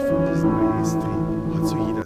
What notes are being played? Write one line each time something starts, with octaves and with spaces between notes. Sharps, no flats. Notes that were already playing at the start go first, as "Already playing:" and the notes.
Already playing: C#4 C#5
E3
E3
A2
A2
E3
A2
E3
A2
E3
A2
A2